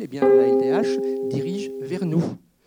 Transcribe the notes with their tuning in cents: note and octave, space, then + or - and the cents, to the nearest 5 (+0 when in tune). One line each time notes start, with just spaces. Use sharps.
C4 +0 G4 +45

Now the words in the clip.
Eh bien, la LDH dirige vers nous.